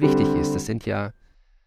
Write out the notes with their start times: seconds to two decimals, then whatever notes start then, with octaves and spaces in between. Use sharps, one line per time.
0.02 D3 G3 C4 G4